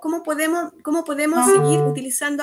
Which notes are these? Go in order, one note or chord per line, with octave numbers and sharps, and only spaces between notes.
B3
G4
D3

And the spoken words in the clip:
cómo, podemos, ¿cómo podemos seguir utilizando